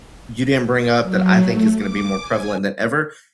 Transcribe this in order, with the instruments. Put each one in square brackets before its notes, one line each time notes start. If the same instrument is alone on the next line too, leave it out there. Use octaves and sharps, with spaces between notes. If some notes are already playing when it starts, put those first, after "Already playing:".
[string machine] F#3
A3
D6
G#5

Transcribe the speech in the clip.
you didn't bring up that I think is going to be more prevalent than ever